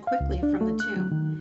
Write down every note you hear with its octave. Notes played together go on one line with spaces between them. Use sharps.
F5
C#2
D4
A3
F#6
F#3
D#3